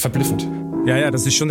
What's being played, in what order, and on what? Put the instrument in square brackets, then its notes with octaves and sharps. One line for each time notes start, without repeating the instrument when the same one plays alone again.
[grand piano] E3 G3 C#4 F#4 A#4
C#3 G3 A#3 E4 A#4